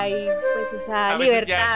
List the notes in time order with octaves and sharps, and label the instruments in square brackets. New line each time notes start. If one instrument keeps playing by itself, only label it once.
[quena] D5
D5
C5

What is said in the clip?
hay pues esa A veces libertad.